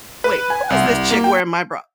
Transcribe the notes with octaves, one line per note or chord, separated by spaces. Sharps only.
B4
G#5
C2
C2
A#3
G5